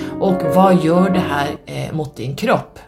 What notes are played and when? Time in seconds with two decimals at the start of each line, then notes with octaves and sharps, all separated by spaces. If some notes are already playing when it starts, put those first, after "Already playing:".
Already playing: F#2 C#3 F#3 D#4
0.10 D#4
0.28 C#4 F4
0.44 A#4 C#5
0.62 F#4 A#4
0.96 C#4 F4
1.13 F#2 F3 D#4 F#4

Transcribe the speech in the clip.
Och vad gör det här eh, mot din kropp?